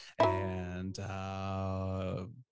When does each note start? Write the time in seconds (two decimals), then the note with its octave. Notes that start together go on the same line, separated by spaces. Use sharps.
0.20 F#3 E4